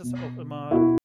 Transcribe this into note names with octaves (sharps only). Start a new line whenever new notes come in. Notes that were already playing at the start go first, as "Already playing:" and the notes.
B2
B2 E4 F#4